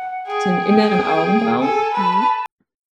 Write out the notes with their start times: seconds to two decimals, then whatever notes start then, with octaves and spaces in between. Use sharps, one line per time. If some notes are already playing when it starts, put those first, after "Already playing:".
Already playing: F#5
0.27 G#4 G5
0.61 G#4
1.60 A4 G#5
1.94 B4 A5
2.29 A5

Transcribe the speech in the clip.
zu den inneren Augenbrauen. Mhm.